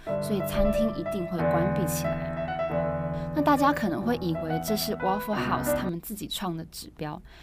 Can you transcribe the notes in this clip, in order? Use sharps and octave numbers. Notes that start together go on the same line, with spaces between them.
G2 D3 E5
E5
D5
E5
D5
E5
E2 D3
E5
E5
F#5
E5
E2 D3
D5
D5
D5
E2 B2
E5
F#5
E5
B4
C#2 B2
D4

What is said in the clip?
所以餐厅一定会关闭起来。那大家可能会以为这是 Waffle House 他们自己创的指标，